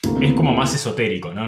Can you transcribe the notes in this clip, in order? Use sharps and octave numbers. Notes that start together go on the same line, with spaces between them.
D2 C3 E3 A3 A#3
C4
B3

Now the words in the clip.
es como más esotérico, ¿no?